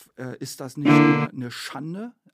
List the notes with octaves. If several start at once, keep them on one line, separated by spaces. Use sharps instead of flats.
D3 A#3 D4 E4